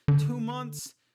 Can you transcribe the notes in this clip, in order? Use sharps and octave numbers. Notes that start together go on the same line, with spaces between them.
D3